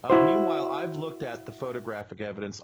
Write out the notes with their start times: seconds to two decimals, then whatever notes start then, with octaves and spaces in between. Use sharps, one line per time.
0.10 E4 F#4 C5